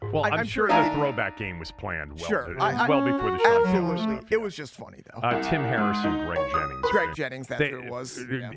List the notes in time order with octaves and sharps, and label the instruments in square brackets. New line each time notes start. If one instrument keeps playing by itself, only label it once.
[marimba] G#2
[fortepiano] D4 D#4 E5 F5 G#5 A#5
[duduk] C3
B3
C#4
F#4
A#4
F#3
F3
A3
[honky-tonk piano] C2
G#2
D#4
C#5
D#6
B4